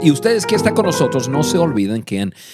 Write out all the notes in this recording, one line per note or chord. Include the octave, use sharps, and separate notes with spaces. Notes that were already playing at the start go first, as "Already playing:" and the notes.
Already playing: A#2 F#3 A#3 G#4
A#4
G#2 E3 G3 B3 A4
C5
B4
E2 B2 G3 B3 A#4